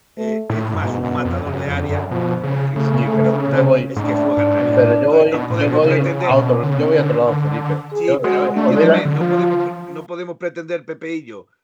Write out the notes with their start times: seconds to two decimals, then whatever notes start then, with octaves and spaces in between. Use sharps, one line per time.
0.17 A3
0.50 A2
0.74 F#2
0.82 G#2 B2
1.04 F#2
1.25 F2
1.46 F#2 C#3
1.68 F2
1.78 D3
1.89 F#2
2.11 B2 F3
2.43 C#3
2.75 C#3 A3
3.07 A3
3.40 C#4
3.96 G#2
4.05 A2 D4
4.37 G#2
4.60 B2
4.69 A2
5.34 B2
5.50 A2
5.66 B2
5.82 C#3
5.98 C#3 C#4
6.31 B2
6.63 D3
6.70 C#3
6.78 B2
6.86 C#3
6.95 D3
7.27 D3
7.92 G#4
8.24 G#3 F#4
8.56 A3 D4
8.73 G#3
8.83 F3
8.88 F#3
9.05 D3
9.21 F3 F4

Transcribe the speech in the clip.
es más un matador de área, porque lo que resulta es que juegan en el área. Pero yo voy, no podemos pretender... a otro, yo voy a otro lado, Felipe. Sí, pero eh, entiéndeme, no podemos, no podemos pretender, Pepe y yo,